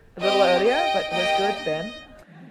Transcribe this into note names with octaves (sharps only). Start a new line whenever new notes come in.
C4 G4 D#5 G5
D#5 G5
A#3 G4 D#5 G5
D#5